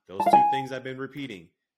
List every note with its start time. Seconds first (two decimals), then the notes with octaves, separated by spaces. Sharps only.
0.20 A5
0.26 F5
0.33 G#5